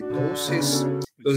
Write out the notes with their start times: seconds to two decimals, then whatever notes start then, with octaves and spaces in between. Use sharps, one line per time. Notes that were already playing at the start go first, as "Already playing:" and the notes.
Already playing: D4 F#4
0.11 D3
0.47 C#3 B3 D4
0.60 C#4
0.72 F#4 A4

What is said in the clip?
entonces, los